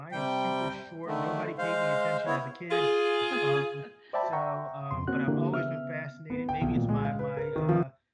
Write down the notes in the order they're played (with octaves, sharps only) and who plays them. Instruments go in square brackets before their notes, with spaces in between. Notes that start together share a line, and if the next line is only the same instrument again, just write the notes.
[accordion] C3 G3 G5
D3 D#3 A3
G#3 C5 F5
B3 E4 C#5
[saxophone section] F4 G#4
[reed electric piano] C5 D5 E5 G5 A5 B5
E5 F#5 G5 A#5 C#6
F2 B2 C6
A#3 C4 C#4 F#4 F#6
D3 E3 A#3 D4 E4 G4
C#3 B3 E5 F6
[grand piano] B3
G5
B1
A#2
G#3
F5
B4
A#4
D#3
F3